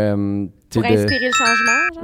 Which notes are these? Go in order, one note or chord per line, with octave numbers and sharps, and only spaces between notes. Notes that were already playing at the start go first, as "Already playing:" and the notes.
A6 A#6
E6 E7
G6 G#6 D7
G#6 D7 D#7